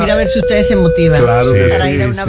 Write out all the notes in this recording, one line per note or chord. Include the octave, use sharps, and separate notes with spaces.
D5
C5
B4